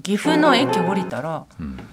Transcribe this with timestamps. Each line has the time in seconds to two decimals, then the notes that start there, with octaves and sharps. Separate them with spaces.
0.25 F3 G#3 C#4 F#4 A4
0.43 D#4 F#4 C5
0.55 B2 C4
0.69 G#4 A4
0.86 F#2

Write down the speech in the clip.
岐阜の駅降りたらうん。